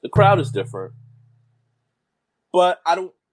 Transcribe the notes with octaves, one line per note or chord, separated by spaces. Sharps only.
A#2 D3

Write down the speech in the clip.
The crowd is different, but I don't,